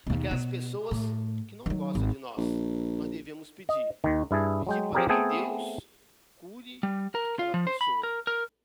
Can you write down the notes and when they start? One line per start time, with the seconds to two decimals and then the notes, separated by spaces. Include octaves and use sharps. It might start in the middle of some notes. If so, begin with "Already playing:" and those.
0.07 D#2 B2
0.31 B2
0.91 A2
1.66 D#3 F#3
1.95 G#1
2.38 A#1
3.69 D#5
4.04 D#2 D#3
4.31 G2 E4 G#4 A5
4.67 F#3 G#3 G5
4.94 F3 C4 G4 G#4 A#4 D5
5.09 A3 B3 C4 G#4 A4 G5
6.83 G3
7.15 A#4
7.39 F4
7.54 F3
7.67 C5
7.81 B5
8.03 A#4
8.27 A#4